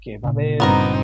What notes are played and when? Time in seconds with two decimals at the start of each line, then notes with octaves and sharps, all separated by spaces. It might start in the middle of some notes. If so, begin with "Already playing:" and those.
0.24 A#2 C#3
0.60 G2 B3 C4 D#4 A#4 A#5